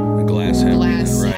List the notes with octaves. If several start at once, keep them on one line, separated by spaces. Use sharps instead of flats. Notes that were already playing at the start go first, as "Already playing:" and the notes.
Already playing: A2 G#3 D4 G#4
B1 B2 G#3 B3
B1 B2 G#3 B3